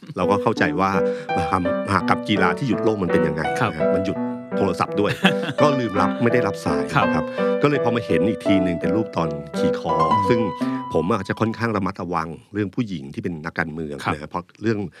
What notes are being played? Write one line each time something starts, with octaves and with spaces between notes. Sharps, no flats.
B3
D3
G3 B3
E3 G5
G3 C4 D5
B2
F#3 A3
A2
F#3 B3
E3 F#5
G3 B3 E5
B2
G3 B3
E3
G3 B3
B2 D5
G3 C4
E3
A3 C4
B2 C5
G3 B3 D5
E3
B3
D3 E5
G3 B3
E3
G3 B3
E3 B5
C6
B5
B3
C3